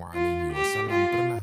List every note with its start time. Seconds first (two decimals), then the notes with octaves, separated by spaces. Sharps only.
0.14 F4
0.53 G4
0.90 F4